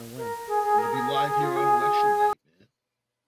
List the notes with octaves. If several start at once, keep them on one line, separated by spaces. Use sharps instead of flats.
A#4
G#4
G#4
A#4
G#4
G#4
G#4
F4
G#4
G#4